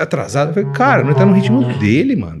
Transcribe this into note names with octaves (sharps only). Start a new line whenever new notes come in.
D3
C#3
C3
C#3
C3
C3
B2
B2
C#3